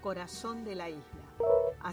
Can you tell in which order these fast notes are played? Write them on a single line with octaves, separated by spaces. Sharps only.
A#4 E5 C#5 B4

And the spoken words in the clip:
Corazón de la Isla, a